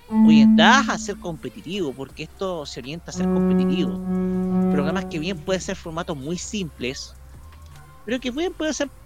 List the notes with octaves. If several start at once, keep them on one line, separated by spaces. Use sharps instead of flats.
A3
F#3
F#3
F#3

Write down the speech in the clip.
orientadas a ser competitivo, porque esto se orienta a ser competitivo. Programas que bien pueden ser formatos muy simples, pero que bien pueden ser